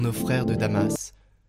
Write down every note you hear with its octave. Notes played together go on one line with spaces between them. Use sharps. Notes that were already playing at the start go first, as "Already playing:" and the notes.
Already playing: C2
C3 F3 A3 C4
E1
E3 A3 D4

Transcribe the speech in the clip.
nos frères de Damas,